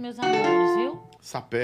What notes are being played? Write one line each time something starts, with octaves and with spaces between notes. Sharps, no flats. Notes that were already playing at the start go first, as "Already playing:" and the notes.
F#4
A4
F4